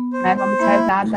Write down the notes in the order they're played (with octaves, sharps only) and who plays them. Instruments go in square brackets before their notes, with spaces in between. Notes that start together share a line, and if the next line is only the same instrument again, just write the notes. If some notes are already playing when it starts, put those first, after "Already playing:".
Already playing: [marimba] B3
[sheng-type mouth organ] C5
C5
[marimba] A#3 [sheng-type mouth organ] E4